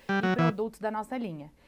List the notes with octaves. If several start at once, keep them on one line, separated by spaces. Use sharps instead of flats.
G3
F#3
E3